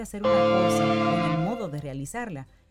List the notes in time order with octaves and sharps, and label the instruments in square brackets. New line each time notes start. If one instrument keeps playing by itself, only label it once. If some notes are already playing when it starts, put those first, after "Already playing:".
[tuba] A2 [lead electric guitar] D3 [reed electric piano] C5 [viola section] F5